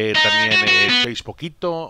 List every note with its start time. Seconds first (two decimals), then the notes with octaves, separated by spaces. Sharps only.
0.15 D#4
0.52 F#4
0.67 F#4
0.89 B3